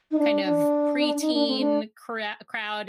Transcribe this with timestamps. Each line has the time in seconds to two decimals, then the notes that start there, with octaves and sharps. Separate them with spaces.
0.11 D#4
0.19 D4
0.45 D4
1.21 D#4
1.33 D4
1.48 C4
1.60 D4